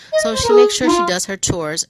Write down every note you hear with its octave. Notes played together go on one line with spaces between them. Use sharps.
D#5
C5
A#4
G#4
D#4
F4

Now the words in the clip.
So she makes sure she does her chores.